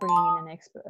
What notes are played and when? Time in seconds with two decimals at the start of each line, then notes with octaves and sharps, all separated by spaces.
0.01 C6
0.09 A5
0.16 D#6